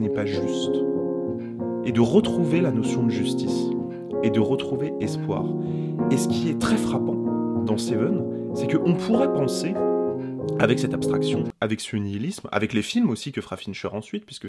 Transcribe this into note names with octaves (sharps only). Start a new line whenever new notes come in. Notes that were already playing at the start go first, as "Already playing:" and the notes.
C#3
F3 C4
C#3
F3 C4
A#2
F3 A#3 F4 C5
A#2
F3 A#3 F4 C5
C3
F3 A#3
C3
F3 A#3
F3
G#3 C#4
F3
G#3 C#4
D#3
F#3 A#3 F4
D#3
F#3 A#3 F4
A#2
F3 A#3 D#4 A#4
A#2
F3 A#3 D#4 A#4
A#2
F3 G#3 C#4
A#2
F3 G#3 C#4
F#3
C4 F4 G#4 D#5
F#3
C4 F4 G#4 D#5
C3
D#3 G#3 C4
C3
D#3 G#3 C4
A#2